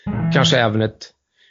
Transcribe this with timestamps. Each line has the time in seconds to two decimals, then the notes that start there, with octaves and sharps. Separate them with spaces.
0.07 G#3
0.13 A#2
0.19 E3